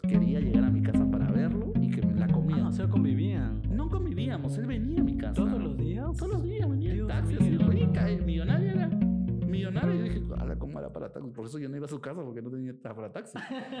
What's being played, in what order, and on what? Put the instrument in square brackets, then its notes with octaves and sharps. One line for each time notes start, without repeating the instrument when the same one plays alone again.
[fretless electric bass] F#3
G#1 F3 G#3
G#1
G#3 C4
G#2
F1 G#3 C4
C#3
G#3
F#3 A#3
F1
C3 F#3 A#3
F2 F3 G#3
F3
F#1 D#3 F#3
G#2 F#3 A#3
G#2
G#3 C4
G#2
G#1
G#1
F#2
C#3
C#3
F1
A#1 A#3 C#4
A#1
G#3 C4
A#1
A#2
C2
A#2
G#2
A#1
G#2
C#3 F#3 A#3
F#3
F3 G#3
F#2
D#3 F#3
F#1
F3
C2 F3
C3 D#3 F#3
C3 F3 G#3
G#3
C2 F#3 A#3
A#2
F3
A#2
D#3
A#2 F3
A#1
A#1